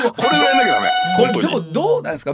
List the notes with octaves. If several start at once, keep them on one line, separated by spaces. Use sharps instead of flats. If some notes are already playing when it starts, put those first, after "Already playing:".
F#5
F#5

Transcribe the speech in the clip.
でもこれぐらいなきゃダメ。これでもどうなんですか？